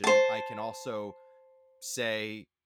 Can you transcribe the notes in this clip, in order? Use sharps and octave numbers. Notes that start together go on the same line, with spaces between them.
C5 A5